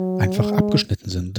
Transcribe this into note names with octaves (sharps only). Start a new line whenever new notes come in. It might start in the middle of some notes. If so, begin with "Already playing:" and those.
Already playing: F#3
G#3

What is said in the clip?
einfach abgeschnitten sind.